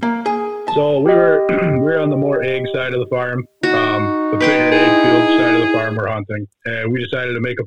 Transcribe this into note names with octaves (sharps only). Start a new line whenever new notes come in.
A#3
G#4
A5
G4 D#5
D#4 F#4
B4 G5 C6
E4 G#4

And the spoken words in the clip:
So we were we were on the more ag side of the farm, um, the bigger ag field side of the farm we're hunting, and we decided to make a